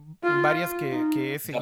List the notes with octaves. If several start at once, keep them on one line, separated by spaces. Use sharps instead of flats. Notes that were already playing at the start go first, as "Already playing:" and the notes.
F4
D#4